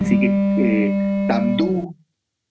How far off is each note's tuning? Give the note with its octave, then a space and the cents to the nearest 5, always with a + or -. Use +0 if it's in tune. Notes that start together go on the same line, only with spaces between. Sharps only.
G3 +15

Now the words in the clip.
sigue eh, Tamdú,